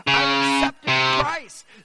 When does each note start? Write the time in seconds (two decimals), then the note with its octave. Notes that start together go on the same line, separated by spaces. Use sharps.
0.08 C#3
0.88 C3